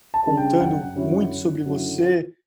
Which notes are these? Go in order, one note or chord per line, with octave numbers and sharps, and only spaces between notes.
A5
C#3 G3 D4
G5
F#2 F#5
D3 F#3 C#4 E4
F#2
D3 F#3 C#4 E4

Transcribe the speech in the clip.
contando muito sobre você,